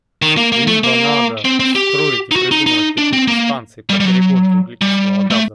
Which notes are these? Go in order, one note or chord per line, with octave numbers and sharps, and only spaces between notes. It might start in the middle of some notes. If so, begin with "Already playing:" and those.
D#3
A#3
A#3
A3
A#3
C4
C4
G4
D#4
F#4
D#4
D#4
D4
C4
A#3
G3
G3
F#3
G3
A3